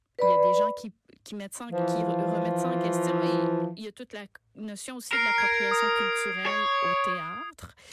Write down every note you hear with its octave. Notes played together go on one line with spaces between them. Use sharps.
B4 D5 B5
E3 F3
A#4 C7 D7
G#6 D7
D#6
C#5